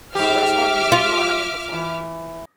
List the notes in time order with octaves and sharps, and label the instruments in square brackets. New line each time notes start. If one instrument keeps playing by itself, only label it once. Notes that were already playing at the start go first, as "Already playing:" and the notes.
[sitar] G#2 G4 [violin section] E5 D6 F6
[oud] F4
[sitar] E3